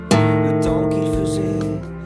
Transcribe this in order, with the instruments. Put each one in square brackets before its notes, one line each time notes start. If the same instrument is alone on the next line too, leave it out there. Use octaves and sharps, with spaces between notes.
[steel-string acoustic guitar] A2 D#3